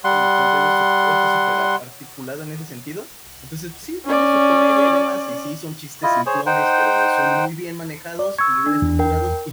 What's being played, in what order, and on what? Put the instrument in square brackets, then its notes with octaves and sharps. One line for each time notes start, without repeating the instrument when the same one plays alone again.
[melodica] G3 F#5 C6
[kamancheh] C#4 D5
[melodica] E4 F4 D#5
G#4 C5 C#5
D#4 C5 F#5 G5
[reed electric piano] D5
[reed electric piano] C#6 [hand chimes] E6 G#6
[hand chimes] D4
[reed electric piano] E2
[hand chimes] A#4 G5